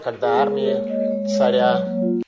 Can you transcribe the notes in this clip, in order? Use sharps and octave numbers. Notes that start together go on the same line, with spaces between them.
B3 G#4
G#3 G#4
G#3 A#4
A#3 C#5
A#3
D#5
A#3
G#3 C#5
G#3
C#5
G#3
F#3
F#3
A#3
F4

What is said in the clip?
когда армии царя